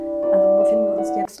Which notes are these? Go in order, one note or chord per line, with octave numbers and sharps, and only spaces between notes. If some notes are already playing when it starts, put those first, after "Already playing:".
Already playing: G3 D4 E4
F#3 C4 E4 D5
E5
A3 E4 F#5